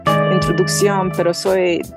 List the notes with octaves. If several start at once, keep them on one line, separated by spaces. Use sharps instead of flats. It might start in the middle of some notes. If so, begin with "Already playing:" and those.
D#3 G#3 D5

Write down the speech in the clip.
introducción, pero soy